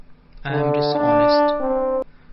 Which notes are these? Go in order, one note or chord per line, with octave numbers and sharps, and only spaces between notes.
D3
D4
C4